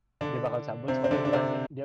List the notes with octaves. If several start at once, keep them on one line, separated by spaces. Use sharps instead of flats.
D3 D4
C3 C4
C4
D3 D4
D4
C3 C4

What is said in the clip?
dia bakal cabut cuman dia bilang dia, dia